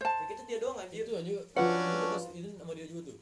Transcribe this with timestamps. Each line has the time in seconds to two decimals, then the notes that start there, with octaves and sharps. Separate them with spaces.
0.01 C5 A5
1.56 F3 F#3 C#4 D4 B4 F#5